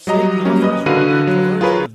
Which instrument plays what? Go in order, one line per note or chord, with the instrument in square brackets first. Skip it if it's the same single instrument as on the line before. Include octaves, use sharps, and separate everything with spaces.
[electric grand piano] F#3 G3 D#5 A#5
F#3 G3 A#3 C#4
B4 D#5 D#6
D3 F#4 B4 F5 F#6 D#7
F#3
F4 G#4 A#4 B4 C#5